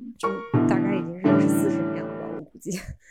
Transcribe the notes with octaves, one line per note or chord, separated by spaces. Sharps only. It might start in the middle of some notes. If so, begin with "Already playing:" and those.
A#4 C#6
B2 D3 E3
A2 D3 E3 G3 C#4 D4